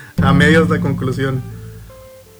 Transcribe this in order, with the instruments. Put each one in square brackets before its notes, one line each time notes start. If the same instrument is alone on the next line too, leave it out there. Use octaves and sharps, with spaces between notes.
[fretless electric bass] A1 F#2 A#2 F3